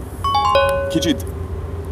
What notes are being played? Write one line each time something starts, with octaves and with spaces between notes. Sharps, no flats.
C#6
G#5
C6
C#5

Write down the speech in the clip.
kicsit